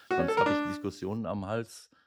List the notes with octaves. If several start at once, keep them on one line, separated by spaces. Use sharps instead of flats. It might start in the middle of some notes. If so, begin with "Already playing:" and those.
F#4
C#4
A4
A#4
D4